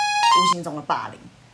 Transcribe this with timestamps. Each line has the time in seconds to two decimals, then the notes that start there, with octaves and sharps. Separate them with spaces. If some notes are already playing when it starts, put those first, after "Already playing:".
Already playing: G#5
0.23 A#5
0.32 C6